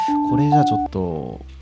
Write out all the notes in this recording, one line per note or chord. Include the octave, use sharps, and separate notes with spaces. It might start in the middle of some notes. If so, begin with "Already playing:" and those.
Already playing: A5
D4
D4
F#5